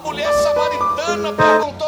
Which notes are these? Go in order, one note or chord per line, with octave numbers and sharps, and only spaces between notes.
D5
B4
D6
G#3
A3 D#4 C5 D#5